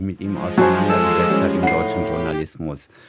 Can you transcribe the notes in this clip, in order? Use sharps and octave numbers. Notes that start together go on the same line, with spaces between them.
F3 G#3
F#3 C5 G#5 A5
A4
G3 C#4
A2 D#4 F#5 C7
G4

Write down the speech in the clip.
mit ihm auseinandergesetzt hat im deutschen Journalismus,